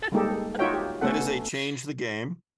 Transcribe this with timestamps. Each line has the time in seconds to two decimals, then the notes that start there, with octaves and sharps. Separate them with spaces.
0.12 G3 G#3 A#3 D#4 G4 A4
0.59 D#4 F4 F#4 C#5 E5 G5
0.74 G4
1.01 A3 B3 C#4 A4 F#5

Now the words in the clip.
are. That is a change the game.